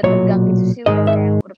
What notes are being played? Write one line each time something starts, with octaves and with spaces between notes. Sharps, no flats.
B1 A#2 F#3 C#5
G#2 D#3 G#3 D#5
E5